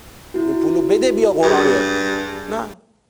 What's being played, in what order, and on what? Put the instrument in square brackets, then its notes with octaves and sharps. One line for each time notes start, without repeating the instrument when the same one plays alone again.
[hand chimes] E4 F#4
[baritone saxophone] G2 [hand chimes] G#4